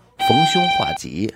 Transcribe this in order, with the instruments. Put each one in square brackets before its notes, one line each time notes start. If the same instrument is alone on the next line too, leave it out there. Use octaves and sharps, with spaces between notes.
[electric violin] G5